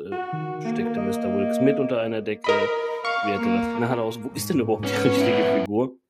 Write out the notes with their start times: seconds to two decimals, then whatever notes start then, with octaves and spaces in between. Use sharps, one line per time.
0.12 F#4
0.33 D#3
0.65 A#3
0.85 A#4
0.97 D#5
2.44 A#4 D#5 B5
3.05 F5 C#6
3.37 A#3
4.31 G#2
4.84 B3 C#4
5.18 C#4 E4